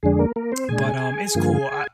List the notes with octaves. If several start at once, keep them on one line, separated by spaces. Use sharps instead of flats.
F2 D3 G#3 D4 G#4
A#3 A#4
A#3 A#4
C4 C5
A#2 G#3 D4 G#4 G#5
G2 D3 F3 A#3 F4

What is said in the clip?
but um it's cool I,